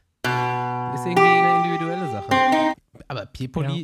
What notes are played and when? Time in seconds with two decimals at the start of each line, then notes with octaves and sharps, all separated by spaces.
0.24 B2
1.16 G4
2.31 C4
2.52 D#4